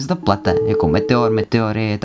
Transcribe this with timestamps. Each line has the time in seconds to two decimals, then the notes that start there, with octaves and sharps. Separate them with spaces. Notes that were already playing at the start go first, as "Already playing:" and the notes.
0.23 D#4
0.45 A4
0.69 A4
0.92 D#4
1.15 A4